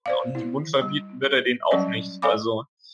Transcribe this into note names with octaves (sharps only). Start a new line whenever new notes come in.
C5 D5 F5
E4
G3
F#3 G3 C#4 D5 D#5
A4 C#5 F5 G#5 B5 D6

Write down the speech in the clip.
und den Mund verbieten wird er den auch nicht. Also